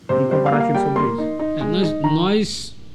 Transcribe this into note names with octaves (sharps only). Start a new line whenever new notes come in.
C3 C5
G3 C5
F5
A#3
F5
G3 G5
A#3 C6
D#4
D#4
G#3
D#4
D#3 A#5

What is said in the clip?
Um comparativo sobre isso. É, nós, nós